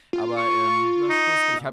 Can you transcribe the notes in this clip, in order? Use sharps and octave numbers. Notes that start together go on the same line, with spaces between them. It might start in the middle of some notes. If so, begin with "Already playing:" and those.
F4
C#6
D#4